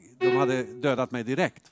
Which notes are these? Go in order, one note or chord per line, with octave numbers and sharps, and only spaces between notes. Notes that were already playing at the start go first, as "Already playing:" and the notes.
F#4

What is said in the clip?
de hade dödat mig direkt.